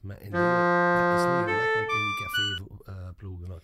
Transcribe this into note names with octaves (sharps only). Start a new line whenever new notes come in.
F3
A4
D6
F#6